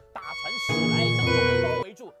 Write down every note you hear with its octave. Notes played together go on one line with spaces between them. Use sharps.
C#6
A#2 D3 E3 G#4
F2 B2 A#4 B4 D#7